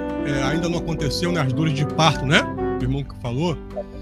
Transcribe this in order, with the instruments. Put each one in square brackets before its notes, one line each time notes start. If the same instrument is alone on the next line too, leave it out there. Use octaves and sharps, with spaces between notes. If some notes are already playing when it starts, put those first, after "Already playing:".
Already playing: [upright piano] F#3 B3 B4 [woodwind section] D4
[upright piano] E4
F#3
B3
B4
[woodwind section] G3 [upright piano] C4
[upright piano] C3 [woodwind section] A3
[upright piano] F#3 [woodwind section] B3
[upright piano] C3 [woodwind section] D4
[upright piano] C4 [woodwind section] E4
[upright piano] C3 [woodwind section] F#4